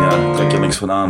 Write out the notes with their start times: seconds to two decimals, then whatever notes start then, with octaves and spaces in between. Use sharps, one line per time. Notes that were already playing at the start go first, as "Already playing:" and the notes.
Already playing: D3 F4
0.11 F3 A#3
0.37 D3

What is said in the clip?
Ja, trek je er niks van aan.